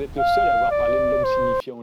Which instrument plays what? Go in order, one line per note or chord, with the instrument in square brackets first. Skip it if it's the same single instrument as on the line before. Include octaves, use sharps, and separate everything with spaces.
[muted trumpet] F5
D5
C5